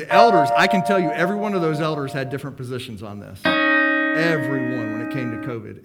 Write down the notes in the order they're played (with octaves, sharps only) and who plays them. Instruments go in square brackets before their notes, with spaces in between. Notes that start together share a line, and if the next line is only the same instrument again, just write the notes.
[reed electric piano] D5 F5 A#5
[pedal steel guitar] C#4 D#4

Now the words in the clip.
elders, I can tell you every one of those elders had different positions on this. Everyone when it came to COVID.